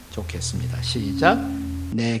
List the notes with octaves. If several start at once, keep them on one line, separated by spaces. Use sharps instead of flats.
E2
B2
B2
E2
C#4
A3
C#4
E2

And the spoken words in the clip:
좋겠습니다. 시작. 내